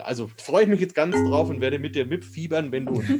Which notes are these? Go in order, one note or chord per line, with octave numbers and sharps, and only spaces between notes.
G2 C4 G#4